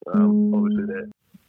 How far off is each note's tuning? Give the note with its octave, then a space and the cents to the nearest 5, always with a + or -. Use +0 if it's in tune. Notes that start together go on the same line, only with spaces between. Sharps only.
G#3 +15